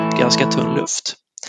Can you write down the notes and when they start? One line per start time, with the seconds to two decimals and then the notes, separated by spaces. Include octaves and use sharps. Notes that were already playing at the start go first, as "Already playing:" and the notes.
Already playing: A2 E3 E4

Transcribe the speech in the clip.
Ganska tunn luft.